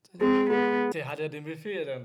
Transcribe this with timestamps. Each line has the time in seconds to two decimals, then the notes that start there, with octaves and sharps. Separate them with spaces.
0.21 G#3 C4
0.50 G#3 B3